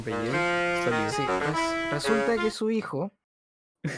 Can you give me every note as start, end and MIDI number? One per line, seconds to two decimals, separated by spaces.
0.10 0.31 46
0.33 0.86 53
0.90 1.07 51
1.12 1.25 68
1.27 1.36 42
1.40 1.48 50
1.54 1.95 64
2.04 2.26 49
2.37 2.47 65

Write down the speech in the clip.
apellido. Sólido. Sí, res- resulta que su hijo,